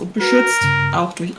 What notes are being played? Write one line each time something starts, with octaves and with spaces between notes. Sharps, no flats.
F#4 A#4 B4
G2 C#3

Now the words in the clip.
und beschützt. Auch, durch,